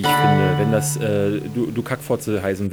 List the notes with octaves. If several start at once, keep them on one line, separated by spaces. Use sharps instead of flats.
D3 F#5 B5